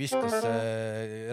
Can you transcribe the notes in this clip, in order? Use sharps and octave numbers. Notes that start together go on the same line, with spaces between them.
C4
A#3
A3
A#3